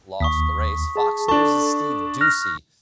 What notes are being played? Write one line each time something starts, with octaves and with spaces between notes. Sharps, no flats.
D#2 C#6 D#6 B6
G#4 A5
D4 A4 A5 C#6
F6 F#6 A#6